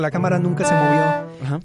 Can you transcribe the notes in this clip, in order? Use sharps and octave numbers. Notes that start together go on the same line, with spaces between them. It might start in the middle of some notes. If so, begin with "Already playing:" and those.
B2 D3 F#3
E3 D4 A5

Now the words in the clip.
la cámara nunca se movió. Ajá.